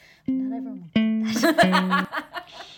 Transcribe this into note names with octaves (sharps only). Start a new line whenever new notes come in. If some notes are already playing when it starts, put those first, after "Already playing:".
C4
A3
F#3